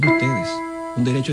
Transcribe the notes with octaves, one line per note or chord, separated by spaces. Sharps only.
E4 C7